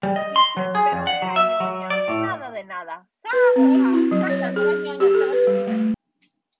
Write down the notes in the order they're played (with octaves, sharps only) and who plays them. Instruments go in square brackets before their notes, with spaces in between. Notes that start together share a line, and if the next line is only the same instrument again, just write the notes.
[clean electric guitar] G3
D#5
C6
F#3
G#4
F2
F#5
F#3
E5
F#3
D5
A2
[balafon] B4
C4
F#4
E4
F#3
C#5
G#4
G4
A4
B4
G3
A3